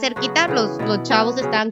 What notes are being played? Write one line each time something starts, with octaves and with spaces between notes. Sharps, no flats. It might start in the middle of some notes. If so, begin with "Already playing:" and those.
Already playing: A3
C#3 F#3 B3 F#4
C#3 E3 B3
B2 B3 E4
F#3 B3 F#4
C#3 F#3 C#4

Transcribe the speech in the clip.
cerquita, los, los chavos estaban